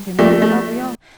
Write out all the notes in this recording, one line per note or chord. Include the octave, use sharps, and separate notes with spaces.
F3 A3 A#3 F4 A#4 D5
A3
A3